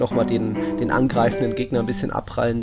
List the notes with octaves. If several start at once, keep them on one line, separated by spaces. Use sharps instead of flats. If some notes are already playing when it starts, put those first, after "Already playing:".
G3 B3 F4 F#4 D5 D#5
G3 D#4 E4 B4
D3 E3 G3 G#3 B3
G4 D5
G3